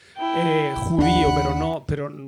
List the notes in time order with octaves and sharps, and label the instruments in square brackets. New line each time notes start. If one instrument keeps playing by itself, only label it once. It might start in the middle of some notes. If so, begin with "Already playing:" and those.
[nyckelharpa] E4 G5
[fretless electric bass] D#2 D4 [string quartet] F#5 [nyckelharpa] B5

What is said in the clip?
eh, judío, pero no, pero,